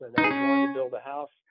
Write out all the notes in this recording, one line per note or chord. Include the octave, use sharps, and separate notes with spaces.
D#4
G#4
C#4